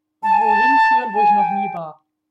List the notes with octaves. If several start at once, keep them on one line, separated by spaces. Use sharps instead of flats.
A5
G#5
A5
G#5
G5